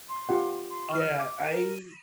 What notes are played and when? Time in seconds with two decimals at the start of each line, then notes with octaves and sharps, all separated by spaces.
0.09 C6
0.29 F4 G4 F#5
0.70 C6
0.92 F6
1.19 D6
1.49 A#4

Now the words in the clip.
Oh, yeah, I